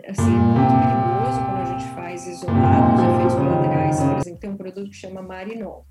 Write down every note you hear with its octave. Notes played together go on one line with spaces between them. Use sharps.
A#2
C3
A#2
C3
A#2
G#2
F3
F3
C#3
D#3
D#3
C#3